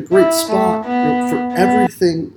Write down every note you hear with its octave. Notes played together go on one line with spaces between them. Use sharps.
E4
A3
B3
B3